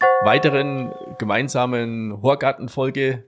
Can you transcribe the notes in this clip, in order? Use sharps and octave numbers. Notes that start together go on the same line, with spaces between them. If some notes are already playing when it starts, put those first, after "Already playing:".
C5 F#5 C#6 A6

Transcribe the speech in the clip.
weiteren gemeinsamen Horgartenfolge.